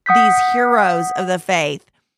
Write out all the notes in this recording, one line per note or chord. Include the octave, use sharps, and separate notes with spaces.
F#5 D#6 G6 B6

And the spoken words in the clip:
these heroes of the faith